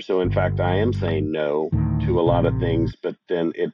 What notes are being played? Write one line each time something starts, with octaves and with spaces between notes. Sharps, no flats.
G1
D2 A2 D#3
A1 C3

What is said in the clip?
So, in fact, I am saying no to a lot of things, but then it